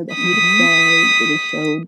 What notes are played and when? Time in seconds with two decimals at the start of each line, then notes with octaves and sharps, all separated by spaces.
0.15 D#6 B6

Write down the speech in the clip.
I'd love for you Mm-hmm. to stay. You really showed